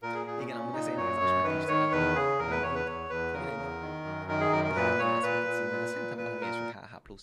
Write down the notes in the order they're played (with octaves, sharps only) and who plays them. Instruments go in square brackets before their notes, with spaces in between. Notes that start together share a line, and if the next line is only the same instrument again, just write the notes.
[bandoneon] A#2 A#4
G#4
A#2 G#4
C#4
A#2 C#4
A#2 D#4
F#2 C#5
F#2
D#3 B4
D#3 C#5
E2 B4
C#3 G#4
E2 A#4
B4
E2 C#5
B4
E2 C#5
E2 B4
C#3 A#4
E2
D#3
F#2
D#3 A#4
G#4
F#2 A#4
A#4
A#2 B4
A#2 C#5
A#2 B4
A#2
A#2
A#2
A#2 B4
A#2 A#4